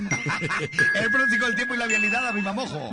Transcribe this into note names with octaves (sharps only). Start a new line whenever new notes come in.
C7
G#6
E7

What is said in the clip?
¿no? El pronóstico del tiempo y la vialidad a mi mamojo.